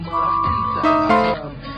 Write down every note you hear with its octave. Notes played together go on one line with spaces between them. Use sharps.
B5 C#6 D6
D#4 E5 D#6
A3 C5 F5 B5 C6